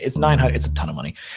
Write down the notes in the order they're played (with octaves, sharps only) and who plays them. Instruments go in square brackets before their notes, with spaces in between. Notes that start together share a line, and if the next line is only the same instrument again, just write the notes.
[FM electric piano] D2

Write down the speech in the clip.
It's 900. It's a ton of money,